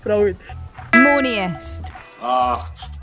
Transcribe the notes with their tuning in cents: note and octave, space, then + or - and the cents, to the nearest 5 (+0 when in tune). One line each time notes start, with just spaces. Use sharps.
E4 +5